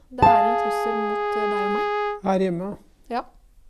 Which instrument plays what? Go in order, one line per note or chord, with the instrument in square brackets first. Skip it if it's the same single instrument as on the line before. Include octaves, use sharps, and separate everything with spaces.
[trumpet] G#4 [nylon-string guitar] F5 A5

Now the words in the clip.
Det er en trussel mot eh, deg og meg. Her hjemme. Ja.